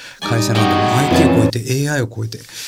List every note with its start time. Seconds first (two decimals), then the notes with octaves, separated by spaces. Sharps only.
0.22 G3 D#4 D5 G#5
0.55 G#3 D#4 F#4 A#4 G5
1.11 F2 A#2 E3 C#4 A5